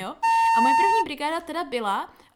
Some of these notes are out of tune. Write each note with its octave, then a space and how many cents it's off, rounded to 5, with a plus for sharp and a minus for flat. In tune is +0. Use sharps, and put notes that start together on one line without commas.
A#5 -40